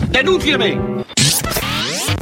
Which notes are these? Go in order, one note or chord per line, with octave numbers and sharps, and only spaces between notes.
C#2 B2 G3
G3